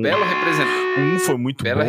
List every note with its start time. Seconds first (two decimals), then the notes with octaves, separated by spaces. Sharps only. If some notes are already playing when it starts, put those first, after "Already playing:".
0.13 F#4 C6